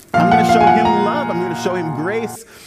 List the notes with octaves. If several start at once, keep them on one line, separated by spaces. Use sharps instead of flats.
A#2 F3 F5
F#5
F5
G#5
F#5
A#5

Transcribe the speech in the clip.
I'm going to show him love. I'm going to show him grace.